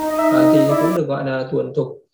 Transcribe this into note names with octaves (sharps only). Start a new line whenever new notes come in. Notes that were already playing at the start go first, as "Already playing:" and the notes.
Already playing: D#4
D#5
E5
D#5
E4 D5